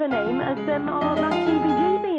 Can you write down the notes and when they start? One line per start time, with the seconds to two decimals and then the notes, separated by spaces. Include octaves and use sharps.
0.11 C#2 F4 F5
0.26 F3
0.41 C#3
0.57 G#3
0.71 C#2
0.86 F3
1.01 F2 D#4 D#5
1.16 G#3 D#4 D#5
1.31 F3 F4 F5
1.46 F2 G#4 G#5
1.62 F2
1.68 G#4 G#5
1.77 G#3